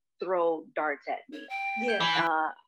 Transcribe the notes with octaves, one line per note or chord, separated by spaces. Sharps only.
C#5
G5
G6 G#6 G7
E3 G#5 B5 D7
A5 F#6 B6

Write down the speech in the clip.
throw darts at me. Yes. Uh,